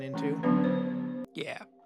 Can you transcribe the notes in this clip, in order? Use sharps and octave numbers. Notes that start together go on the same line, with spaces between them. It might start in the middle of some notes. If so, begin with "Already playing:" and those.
Already playing: C#5
E3 A3 C#4
D3 F#3 B3 D4 B4
C5